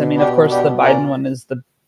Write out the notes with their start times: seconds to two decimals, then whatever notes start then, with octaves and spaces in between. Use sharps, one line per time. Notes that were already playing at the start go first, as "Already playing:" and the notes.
Already playing: B2
0.15 B3 D4 G4
0.48 B3 D4 G4
0.80 C#4 F4 A#4 D5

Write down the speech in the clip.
I mean, of course, the Biden one is the